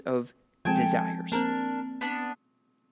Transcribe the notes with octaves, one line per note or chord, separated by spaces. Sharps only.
F3 G#3 C4 A4 G5 G#5
A#3 C4 D4 A#4
B3 D4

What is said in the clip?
of desires.